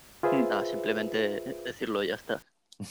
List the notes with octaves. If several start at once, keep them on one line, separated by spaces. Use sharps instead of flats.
F4 G#4 B4 C5 E5